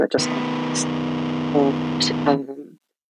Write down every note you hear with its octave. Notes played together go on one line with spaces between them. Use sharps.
D#3 B3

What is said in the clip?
that just got passed, and um,